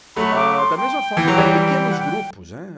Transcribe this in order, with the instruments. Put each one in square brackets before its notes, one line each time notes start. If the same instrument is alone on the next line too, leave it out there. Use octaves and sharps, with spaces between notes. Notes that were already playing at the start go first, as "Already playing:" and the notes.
[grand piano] F#3 A3 [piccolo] B5
[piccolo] D6
C6
G5
[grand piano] E3
F#3
E3 G3
[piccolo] F#5
G5